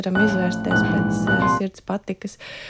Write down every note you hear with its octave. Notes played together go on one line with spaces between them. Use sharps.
A1 A2 F3 F#6
A#1 G#2 E3 F#6
C2 A#2 F3 F#6
C6